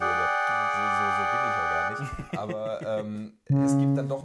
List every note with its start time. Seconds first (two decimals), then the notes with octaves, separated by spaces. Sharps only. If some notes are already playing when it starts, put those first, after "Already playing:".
0.01 G#4 D5 F#5 G5
3.50 C#3